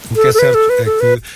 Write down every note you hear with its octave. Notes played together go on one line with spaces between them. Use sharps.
A4
A4
B4
A4
B4
A4
B4